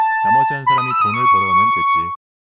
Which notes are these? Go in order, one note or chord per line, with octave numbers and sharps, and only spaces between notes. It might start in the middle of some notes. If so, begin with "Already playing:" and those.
Already playing: A5
B5
D#6
E6
D#6
C#6